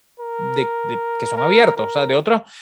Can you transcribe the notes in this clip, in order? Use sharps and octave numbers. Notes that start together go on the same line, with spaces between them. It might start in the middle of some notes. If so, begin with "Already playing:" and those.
A#4
A#4
A#4